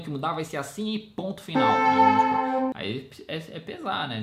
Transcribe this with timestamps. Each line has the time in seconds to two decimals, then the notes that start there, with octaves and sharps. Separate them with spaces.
1.55 C4 A4